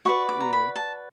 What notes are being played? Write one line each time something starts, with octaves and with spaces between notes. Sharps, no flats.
F#4 B4 D5 C#6
D6
A#5
B5
A5